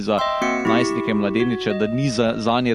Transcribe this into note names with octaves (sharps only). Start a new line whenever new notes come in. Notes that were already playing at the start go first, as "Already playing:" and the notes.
D#5 E5 G5 C6 E6
A#3 C4 F#4 F#5 B6 C#7
E4 G4 C#6 B6
F#4
D#5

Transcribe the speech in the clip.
za najstnike, mladeniče, da ni za, za nje